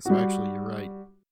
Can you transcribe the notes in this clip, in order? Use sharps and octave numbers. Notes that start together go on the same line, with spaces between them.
G3 F#4